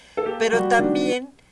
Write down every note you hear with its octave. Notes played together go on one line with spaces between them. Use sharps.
A4
A#3 G4
G3 F#4
D#3 D4